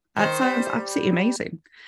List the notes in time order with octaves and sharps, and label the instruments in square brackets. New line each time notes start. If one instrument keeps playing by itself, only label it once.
[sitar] D#3 [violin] C5
[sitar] G3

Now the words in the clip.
that sounds absolutely amazing.